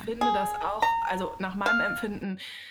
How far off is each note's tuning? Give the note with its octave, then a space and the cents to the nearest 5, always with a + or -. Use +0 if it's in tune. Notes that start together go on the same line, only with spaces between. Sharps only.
G#4 +10
A#5 -25
F5 +5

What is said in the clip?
finde das auch, also nach meinem Empfinden